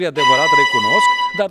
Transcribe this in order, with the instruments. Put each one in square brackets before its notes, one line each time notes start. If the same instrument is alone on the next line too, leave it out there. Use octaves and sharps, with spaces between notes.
[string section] B5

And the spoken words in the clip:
e adevărat, recunosc, dar